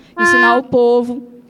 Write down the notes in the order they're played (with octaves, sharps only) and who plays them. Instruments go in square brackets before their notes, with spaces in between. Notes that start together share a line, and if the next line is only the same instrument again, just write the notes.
[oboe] F4